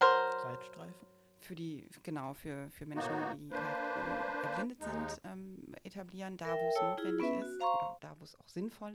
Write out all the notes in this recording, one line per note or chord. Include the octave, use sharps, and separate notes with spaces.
F#3 A#4 C5
A2 A#3 B3 D#4 F#4
A#3 D4 B4 C5
D#2 G#3 D#4
A#4 E5 G5
A4 C#5 G5 A5 E6
E4 F4 G#4
B3 C#4 B4 E5
F#4
C5 F5 A#5 C6 C#6